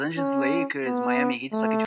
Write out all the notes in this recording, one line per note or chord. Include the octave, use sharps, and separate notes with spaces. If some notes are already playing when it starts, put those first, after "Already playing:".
C#4
B3
A3